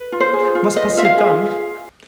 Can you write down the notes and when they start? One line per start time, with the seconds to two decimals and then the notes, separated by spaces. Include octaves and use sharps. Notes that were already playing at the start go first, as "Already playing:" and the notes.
Already playing: B4
0.12 F4
0.20 C5
0.33 G#4
0.55 F4
0.76 B4 D#5
0.97 F4 E5
1.05 F5
1.18 G#4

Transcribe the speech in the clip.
Und was passiert dann?